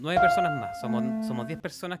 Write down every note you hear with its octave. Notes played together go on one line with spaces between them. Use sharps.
F5
A3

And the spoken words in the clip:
nueve personas más. Somos, somos diez personas